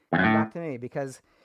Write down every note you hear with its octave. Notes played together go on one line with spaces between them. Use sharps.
E2
F#2
A2